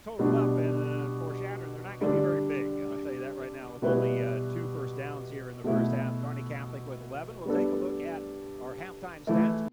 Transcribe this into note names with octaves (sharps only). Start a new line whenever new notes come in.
B2 G3 D4
D3 G3 D4 A4
B2 G3 E4 B4
B2 A3 E4
G3 B3 D4 A4
E3 A3 E4